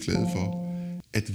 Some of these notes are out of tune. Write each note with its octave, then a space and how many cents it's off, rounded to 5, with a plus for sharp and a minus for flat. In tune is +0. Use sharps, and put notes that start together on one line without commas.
F3 +5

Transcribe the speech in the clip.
glade for, at